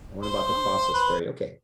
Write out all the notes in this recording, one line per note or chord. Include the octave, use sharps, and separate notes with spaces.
C5
B4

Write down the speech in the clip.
I went about the Oh. process very okay.